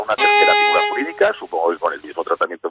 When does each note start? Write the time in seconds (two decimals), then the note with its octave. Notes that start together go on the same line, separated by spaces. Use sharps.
0.18 G#4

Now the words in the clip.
una tercera figura jurídica, supongo que con el mismo tratamiento